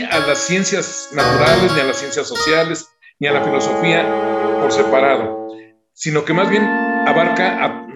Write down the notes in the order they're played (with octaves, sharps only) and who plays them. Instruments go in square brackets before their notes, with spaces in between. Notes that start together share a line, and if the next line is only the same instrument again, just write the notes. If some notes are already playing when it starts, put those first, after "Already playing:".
[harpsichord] C#4 E4
D#2 B2 D3 B4 D#5
A#2 F#3 A#3 E4 F4 A4
C#4 E4
A#4 D#5
[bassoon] A2 [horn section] G#3
[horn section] A3 A#3 C#4 F4 A5